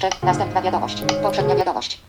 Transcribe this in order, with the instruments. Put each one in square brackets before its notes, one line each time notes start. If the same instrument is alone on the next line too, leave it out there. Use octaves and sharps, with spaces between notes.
[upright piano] A#2
[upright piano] G#2 [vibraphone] D#4
[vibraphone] G#3
[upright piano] D#3 [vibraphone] C#5
[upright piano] B2 [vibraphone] G#4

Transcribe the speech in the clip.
Następna wiadomość. Poprzednia wiadomość.